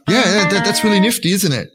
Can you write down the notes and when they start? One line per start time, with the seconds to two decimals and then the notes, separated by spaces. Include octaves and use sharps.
0.08 A3
0.38 D4
0.55 A#3
0.73 D#4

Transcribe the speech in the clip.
Yeah, yeah, that, that's really nifty, isn't it?